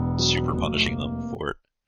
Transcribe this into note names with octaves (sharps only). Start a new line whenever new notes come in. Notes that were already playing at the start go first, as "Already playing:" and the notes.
Already playing: E1 B3
F#3
F1 B3
A#3
A3
C3 A#3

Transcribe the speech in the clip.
super punishing them for it.